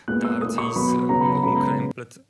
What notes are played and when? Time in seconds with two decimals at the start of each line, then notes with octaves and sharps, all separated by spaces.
0.08 A#2 G#3 B3 F#6
0.25 E6
0.41 A#2 A#3 D#6
0.58 C#6
0.75 B2 F#3 B3 B5
1.09 C#3 F#3 B3 A#5
1.21 B5
1.32 A#5
1.43 C#3 G#3 B3 B5
1.55 A#5